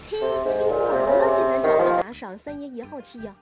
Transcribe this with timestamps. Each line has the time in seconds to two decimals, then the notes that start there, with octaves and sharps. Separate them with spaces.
0.22 C3
0.45 G#2
0.70 A#2
0.93 C3
1.06 C#3
1.20 C3
1.64 D#3
1.79 F3